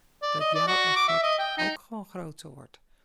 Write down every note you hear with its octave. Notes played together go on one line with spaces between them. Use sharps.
D5
D#5
D5
F#4
D6
E5
D#5
G5
D#4